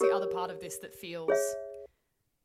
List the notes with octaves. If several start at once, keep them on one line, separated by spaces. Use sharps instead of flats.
G4 A#4 C#5
G#4 C#5 E5